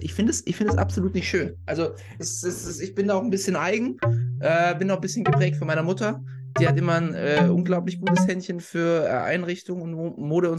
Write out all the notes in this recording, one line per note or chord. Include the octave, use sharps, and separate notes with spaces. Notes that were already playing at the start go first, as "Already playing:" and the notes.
Already playing: F2
F#2
F2
G2
A2
A#2
B2
C#3
D#3
D3
C#3
D3
D3
C#3
D3
C#3
C3
C3
C#3
F3
F3
F3
F#3